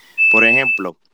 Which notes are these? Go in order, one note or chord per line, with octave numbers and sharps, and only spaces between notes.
E7